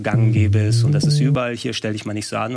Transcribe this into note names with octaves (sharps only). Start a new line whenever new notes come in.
A#2
G2
G#2
A#2
D3
D3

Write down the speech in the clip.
gang und gäbe ist und das ist überall hier, stell dich mal nicht so an